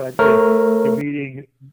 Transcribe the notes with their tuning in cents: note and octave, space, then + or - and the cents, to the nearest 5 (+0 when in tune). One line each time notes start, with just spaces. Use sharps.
A3 +10 A#4 +0 C#5 -35